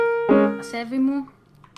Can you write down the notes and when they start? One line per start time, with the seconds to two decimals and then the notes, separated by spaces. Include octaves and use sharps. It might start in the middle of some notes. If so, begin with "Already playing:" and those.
Already playing: A#4
0.29 G#3 C#4